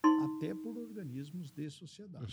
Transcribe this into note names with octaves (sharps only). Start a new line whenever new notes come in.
D#4 C6